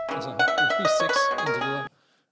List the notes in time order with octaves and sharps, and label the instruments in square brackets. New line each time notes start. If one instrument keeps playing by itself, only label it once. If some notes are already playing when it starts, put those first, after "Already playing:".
Already playing: [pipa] E5
C#3 E3 A#3
F#5
E5
F#5
E5
D#5
C#5
B4
C#5
B2 G#3
G#4
A#4
G#4